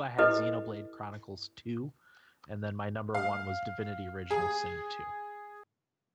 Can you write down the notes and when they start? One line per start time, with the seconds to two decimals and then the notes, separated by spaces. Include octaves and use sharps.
0.18 E4 G4 A4 B4 D#5
3.15 F5
4.30 G#4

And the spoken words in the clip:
I had Xenoblade Chronicles Two, and then my number one was Divinity: Original Sin Two.